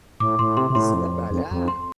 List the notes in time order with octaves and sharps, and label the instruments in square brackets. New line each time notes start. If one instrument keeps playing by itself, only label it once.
[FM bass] A2 [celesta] D6
[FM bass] A2 [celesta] C6
[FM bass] C3 [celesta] C6
[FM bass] C3
[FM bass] A2 [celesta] C6
[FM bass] F2
F2
F2
[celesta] C6